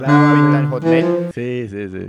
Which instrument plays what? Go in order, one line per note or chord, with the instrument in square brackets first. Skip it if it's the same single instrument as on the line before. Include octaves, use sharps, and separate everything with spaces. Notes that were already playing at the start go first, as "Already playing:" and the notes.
[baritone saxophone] D3
E3
F3